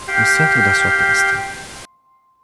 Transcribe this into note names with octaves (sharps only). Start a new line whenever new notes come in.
G4 F5 G5